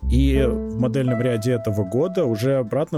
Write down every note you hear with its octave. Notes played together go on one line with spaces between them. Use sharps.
C2
A3
E5